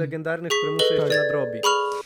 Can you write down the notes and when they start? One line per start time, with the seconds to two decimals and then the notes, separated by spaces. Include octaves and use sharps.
0.50 G#4 C#6 B6
0.79 A4 B4 D#5 F#7 G7
1.10 D5 G#6 A6
1.63 G#4 B5 C#6 F6 F7